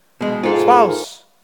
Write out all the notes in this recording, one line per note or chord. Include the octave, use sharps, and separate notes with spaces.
B2 G#3
G#2 F4 A4
A#4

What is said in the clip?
spouse.